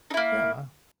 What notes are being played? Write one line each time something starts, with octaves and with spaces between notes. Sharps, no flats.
A#3 D#4 E4